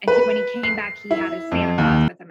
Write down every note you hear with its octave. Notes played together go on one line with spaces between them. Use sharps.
B4
C7
E4
F2
D#2